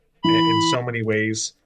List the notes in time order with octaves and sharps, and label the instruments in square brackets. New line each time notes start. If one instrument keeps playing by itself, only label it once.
[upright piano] E3 [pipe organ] B5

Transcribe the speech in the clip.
in, in so many ways.